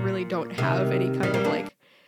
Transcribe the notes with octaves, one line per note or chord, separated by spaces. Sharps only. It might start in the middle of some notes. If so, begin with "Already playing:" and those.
Already playing: A#2
C3 D#3
D#3 G3
G3 A#3
A#3 D4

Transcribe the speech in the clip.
really don't have any kind of like